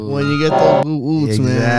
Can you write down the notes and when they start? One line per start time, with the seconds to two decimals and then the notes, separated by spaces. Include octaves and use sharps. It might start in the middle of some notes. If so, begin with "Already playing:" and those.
0.21 D#6 F6
0.49 A2 C3 F#3 G3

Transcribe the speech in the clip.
When you get those woo woots, man,